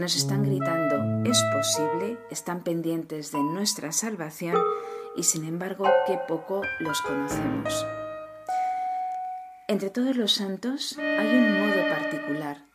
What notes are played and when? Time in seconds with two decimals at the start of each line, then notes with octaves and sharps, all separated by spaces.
0.16 C#3
0.61 E5
0.97 A2
1.30 E5
1.75 A#4
3.34 B5
4.53 G#4 A#4 G5 D#6
5.84 C5 C#5 F#5 G5 A5 C6
6.62 G6 D7
6.85 B5 F6
7.04 G#4 B4
7.30 A1 D#3
7.65 D#5
8.49 F#5
10.98 D4 D#5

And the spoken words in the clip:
nos están gritando es posible, están pendientes de nuestra salvación y sin embargo qué poco los conocemos. Entre todos los santos hay un modo particular